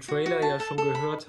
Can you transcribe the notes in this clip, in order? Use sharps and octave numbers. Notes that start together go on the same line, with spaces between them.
F#4
F#4
A5
A4
A4
B5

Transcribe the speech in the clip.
Trailer ja schon gehört